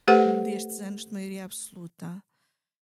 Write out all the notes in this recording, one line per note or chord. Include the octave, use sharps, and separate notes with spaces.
A3 G4 A4 B4 C5 F#5